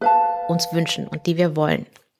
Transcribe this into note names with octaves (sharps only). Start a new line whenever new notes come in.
B4 F5 A5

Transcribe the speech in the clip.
uns wünschen und die wir wollen.